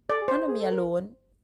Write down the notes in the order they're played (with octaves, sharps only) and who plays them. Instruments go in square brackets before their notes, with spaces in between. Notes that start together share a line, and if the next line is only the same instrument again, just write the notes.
[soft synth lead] A4 [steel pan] D5
[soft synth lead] G#4
[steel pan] C5
[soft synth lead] G#4
A4
A#4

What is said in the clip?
Ah, I know me alone.